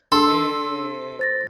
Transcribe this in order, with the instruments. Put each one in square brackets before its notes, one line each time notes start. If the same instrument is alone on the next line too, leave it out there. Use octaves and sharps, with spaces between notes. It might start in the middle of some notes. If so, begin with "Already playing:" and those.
[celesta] D4 E6 [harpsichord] A4 [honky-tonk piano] C6
[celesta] C5 A6 A#6